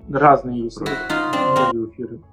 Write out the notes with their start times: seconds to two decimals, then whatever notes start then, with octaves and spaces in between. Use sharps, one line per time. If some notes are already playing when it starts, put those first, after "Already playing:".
0.86 E4 F#4
1.09 D#4 F4
1.33 C4 D4
1.56 A#3 C4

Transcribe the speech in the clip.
Разные есть Проще. радиоэфиры.